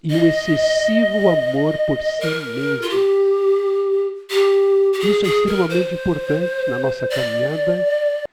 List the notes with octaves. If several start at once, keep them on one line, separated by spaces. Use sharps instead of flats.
D#5
A#4
F4
G4
G4
G4
G#4
G#4
A#4
C5
D5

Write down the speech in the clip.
e um excessivo amor por si mesmas. Isso é extremamente importante na nossa caminhada